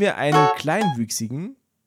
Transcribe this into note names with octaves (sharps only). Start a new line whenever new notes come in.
F#4 A4 C#5
G#5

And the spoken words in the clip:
wir einen Kleinwüchsigen,